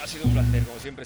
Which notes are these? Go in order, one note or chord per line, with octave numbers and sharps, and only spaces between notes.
C2 A#2 B3